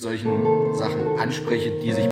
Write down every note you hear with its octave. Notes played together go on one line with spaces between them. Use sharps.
C3 D#3 A#3 A4
A4
C5
A#4
F#4
A4
A#4
C3 F#3 A#3